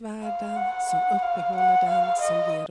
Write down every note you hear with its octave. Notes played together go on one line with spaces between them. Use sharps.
F5
F#5
F#5
F5
F#5
F5
D#5